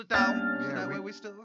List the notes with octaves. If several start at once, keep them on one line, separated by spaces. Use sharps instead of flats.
G3 A#3 B3 C#4 D4 C#5 F6 A6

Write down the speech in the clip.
it down. so Yeah, that we- way we still.